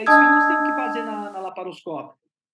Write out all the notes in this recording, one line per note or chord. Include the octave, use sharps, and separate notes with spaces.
D4 D#5 A5 D#6 E6 G#6